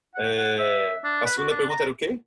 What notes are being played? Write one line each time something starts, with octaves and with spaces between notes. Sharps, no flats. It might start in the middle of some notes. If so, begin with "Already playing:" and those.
F#5
F#5
E5
D4
B4
F#4
D4
A#5